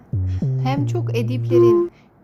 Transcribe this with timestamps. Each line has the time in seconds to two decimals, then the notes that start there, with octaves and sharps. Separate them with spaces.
0.13 F#2
0.42 C3
0.77 A#2
1.51 F4